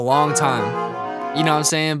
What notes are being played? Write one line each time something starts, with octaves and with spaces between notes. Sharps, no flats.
G#4 B4
A#2 F3 A#3 F#4 A#4
D#4
G#4 B4
F4 G#4
C#3 F#3 B3 F4
D#4
F4
F4 G#4
C#3 F#3 B3